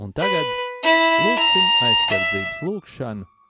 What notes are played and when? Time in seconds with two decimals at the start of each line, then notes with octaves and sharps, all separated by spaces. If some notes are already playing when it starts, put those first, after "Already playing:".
0.19 B4
0.83 E4
1.39 A#5
2.10 E5